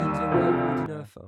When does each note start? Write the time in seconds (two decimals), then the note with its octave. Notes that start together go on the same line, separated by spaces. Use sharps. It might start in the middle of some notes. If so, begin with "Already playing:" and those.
Already playing: D#2 D#3 G3 E6
0.32 D2 C3 F3